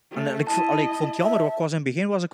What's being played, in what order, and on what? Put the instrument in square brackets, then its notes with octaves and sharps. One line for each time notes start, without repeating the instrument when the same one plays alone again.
[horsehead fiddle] A3
[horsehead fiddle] E4 D#5 [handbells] A5
[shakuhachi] E5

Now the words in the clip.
En ik, allee, ik vond het jammer, want ik was in het begin was ik